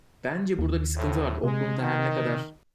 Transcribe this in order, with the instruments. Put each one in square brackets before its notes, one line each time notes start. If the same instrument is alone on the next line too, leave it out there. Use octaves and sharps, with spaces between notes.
[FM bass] D#2
[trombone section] F2 A2
[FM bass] C3 [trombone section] G#3
[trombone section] D#3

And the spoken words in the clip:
bence burada bir sıkıntı vardı. Oakland'da her ne kadar